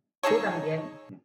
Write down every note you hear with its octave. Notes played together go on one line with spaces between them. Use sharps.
D#4 G#4 A4 C#5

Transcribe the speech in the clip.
tú también